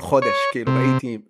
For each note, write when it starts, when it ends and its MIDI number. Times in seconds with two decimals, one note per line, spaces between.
0.22 0.50 73
0.67 0.98 48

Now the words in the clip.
חודש כאילו ראיתי